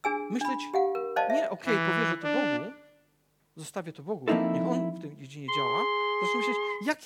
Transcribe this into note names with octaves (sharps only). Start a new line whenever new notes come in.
D4 G#4 G#5 E6
D4 B5
G4 F5 F#5
A#4
C5 D5 D#5 F5 A5
E5
E3
D4
F3 A#3 C4 D#4 E4 A4
G#4 C6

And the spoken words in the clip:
myśleć, nie, okej, okay, powierzę to Bogu, zostawię to Bogu, niech On w tej dziedzinie działa, zacznę myśleć, jak